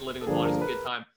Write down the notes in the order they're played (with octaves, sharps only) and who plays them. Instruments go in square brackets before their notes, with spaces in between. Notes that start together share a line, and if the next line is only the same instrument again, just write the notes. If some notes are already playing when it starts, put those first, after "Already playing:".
[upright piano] A4
[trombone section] G2 D3 F3 A#3 D4 [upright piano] G#4
[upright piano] A#4
B4